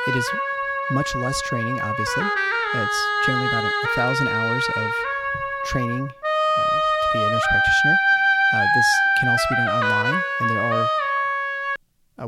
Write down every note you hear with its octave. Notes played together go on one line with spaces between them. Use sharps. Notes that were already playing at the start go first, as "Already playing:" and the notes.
Already playing: B4
C#5
B4
G#4
G4
A#4
G#4
A#4
C#5
D#5
G5
G#5
G5
G5
E5
G5
D#5
B4
B4
C#5
C#5
D#5
C#5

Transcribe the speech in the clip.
it is much less training. Obviously, it's generally about a, thousand hours of training uh, to be a nurse practitioner. Uh, this can also be done online, and there are a